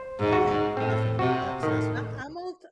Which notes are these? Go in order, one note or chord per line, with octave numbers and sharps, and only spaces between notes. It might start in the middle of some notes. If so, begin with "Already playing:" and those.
Already playing: C5
G#2
F#4
G#2
A2 C4
C3 F#4
A2 D#3